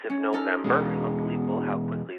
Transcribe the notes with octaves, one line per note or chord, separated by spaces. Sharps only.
C#4
D#4 A4 F6
E2 B2 G#3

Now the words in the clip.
of November. Unbelievable how quickly